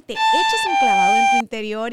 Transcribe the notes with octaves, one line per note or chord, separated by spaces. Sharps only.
A5
G5